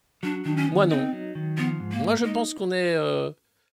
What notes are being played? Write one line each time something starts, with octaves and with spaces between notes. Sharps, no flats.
F#3 D4
D#3 D4
C#4
B3
C4 D#4
F#3
D#3
F3 B3
G#2
A#3
A#3
G#3 D#4